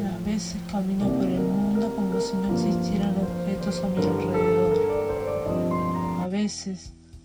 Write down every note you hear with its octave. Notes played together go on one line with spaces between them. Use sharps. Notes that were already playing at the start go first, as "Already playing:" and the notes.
Already playing: A2 F3 F4
C2 C3 D#3 G3 A#3 D5
A#4
A#4
A#4
G2 F3 A#3 F4
C5
C5
A1 G2 D3 G3 A#4
A4
A#4
D5
C5
D5
G2 F3 C4 D#5
C6
A#5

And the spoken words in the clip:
las veces camino por el mundo como si no existieran objetos a mi alrededor. A veces